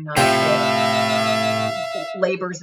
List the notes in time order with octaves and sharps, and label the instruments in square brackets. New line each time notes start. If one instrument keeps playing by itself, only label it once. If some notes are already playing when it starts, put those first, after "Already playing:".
[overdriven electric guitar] A2 [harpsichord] C3 F4 G5 [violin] E5 F5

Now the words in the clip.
not it's labor's